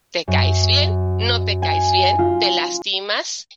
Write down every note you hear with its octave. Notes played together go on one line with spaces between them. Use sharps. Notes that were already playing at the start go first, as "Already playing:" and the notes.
F#2
G#5
F4